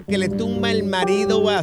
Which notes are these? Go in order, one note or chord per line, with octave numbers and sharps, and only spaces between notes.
G2
G2
G2
F#3
F#3 G4
G2